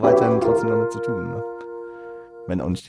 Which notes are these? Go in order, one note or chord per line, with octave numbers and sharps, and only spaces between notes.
C#4 E4 F#4 G4 B4
F4 A#4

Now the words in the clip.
weiterhin trotzdem damit zu tun. Ne? Wenn auch nicht